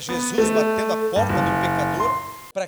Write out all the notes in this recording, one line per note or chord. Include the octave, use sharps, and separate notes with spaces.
B3
A3
G2
F#1
C6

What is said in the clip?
Jesus batendo a porta do pecador para